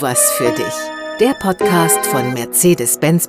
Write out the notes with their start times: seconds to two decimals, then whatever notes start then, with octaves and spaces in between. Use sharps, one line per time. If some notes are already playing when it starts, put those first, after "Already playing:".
0.13 D5 D#5
0.45 D#4 A6
1.61 G#3 G5 C6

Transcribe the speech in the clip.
was für dich. Der Podcast von Mercedes-Benz